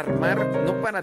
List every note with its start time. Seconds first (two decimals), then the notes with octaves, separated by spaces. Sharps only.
0.07 C3 D#3 G3 A#4 C#5
0.23 C5 D#5
0.38 C5 D#5
0.54 A#4 C#5